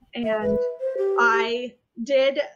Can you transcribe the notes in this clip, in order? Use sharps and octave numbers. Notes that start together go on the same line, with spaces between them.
E5
B4
C5
G4
G4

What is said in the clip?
And I did